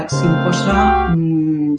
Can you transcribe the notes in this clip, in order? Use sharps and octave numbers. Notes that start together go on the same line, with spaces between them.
D#2 C#3 A3 C4 D4 C5 F5
C2 F#4 G4 G5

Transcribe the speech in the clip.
s'imposa, mm,